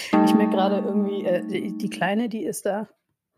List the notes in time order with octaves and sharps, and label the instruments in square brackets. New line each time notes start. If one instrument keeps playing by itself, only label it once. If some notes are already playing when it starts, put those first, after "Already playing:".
[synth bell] G3 A3 D#4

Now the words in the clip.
Ich merke gerade irgendwie, äh, die, Kleine, die ist da